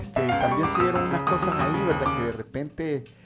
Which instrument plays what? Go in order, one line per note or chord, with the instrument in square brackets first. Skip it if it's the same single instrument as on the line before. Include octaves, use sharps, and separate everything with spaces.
[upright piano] B2 E5
C#2 F5
G5
G3 C#6
C#2 D6
D#6
B2 E6
C#2 E6
C#3
D#2 D#6
F#3 D#6
E6
D#2 D#6
C#3
D#2
C#3 D6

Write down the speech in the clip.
este, también se dieron unas cosas ahí, ¿verdad? Que de repente